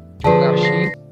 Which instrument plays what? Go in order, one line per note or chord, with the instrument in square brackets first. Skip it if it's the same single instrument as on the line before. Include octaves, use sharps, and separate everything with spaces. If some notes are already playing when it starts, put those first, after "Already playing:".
[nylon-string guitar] D3 F3 [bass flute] G#4 [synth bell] B4 D5 A5
[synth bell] A#6 C7